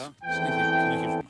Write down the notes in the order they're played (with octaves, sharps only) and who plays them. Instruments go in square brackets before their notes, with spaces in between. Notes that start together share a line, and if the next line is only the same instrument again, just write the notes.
[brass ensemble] E2 E3 A3 C4 G5